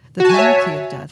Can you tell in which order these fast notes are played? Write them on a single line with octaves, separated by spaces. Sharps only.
F#4 A5 G#5 E5 C#5